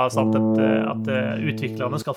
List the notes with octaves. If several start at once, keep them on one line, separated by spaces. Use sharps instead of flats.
A2
A2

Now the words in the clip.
samt at, at utviklerne skal